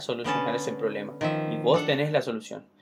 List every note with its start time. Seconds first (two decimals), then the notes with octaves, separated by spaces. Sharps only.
0.24 D3 B3 C#4 A5
1.21 D#3 F3 E5
1.74 D4 A4 F#5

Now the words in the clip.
solucionar ese problema. Y vos tenés la solución.